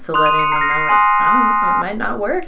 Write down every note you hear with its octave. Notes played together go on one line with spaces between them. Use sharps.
C6 D#6 F#6 F7
D#7
C#7
A#5 F6 C7
A#6
C7
G#5 C6 D#6 F#6 D#7
C6 D#6 F#6
G#5 C6 F6